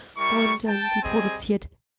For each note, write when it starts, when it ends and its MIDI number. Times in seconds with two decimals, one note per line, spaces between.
0.18 0.53 55
0.18 0.53 64
0.18 0.53 70
0.18 0.53 85
0.66 1.00 79
0.66 1.00 81
1.03 1.38 55
1.03 1.38 60
1.03 1.38 68
1.03 1.38 75
1.03 1.38 80